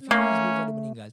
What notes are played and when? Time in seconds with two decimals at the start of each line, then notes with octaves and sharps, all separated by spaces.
0.11 A3 A#3 C#4